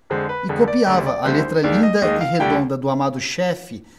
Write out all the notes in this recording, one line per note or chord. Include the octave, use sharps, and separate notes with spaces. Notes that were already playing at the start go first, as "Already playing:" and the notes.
F2 D3 G#3 C5
B4
F2 D3 G#3
D5
D2 D3 G3 D5
D5
D2 D3 G3 C5
D#2 D#3 G#3 D5
D#5
D#2 D#3 G#3 D#5
F5
D2 D3 G3 G5